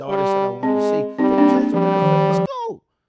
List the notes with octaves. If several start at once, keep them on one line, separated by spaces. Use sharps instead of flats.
G3
G#3 C4
G3 C4 D#4
A#3 D4
C4
A#3
F3 G3
F3
D#3
F3